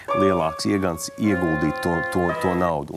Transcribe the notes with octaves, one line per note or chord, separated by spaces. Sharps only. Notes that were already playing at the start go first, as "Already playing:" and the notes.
C#5 D6
C4 F4
E3 E4 D#5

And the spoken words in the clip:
lielāks iegans ieguldīt to, to, to naudu.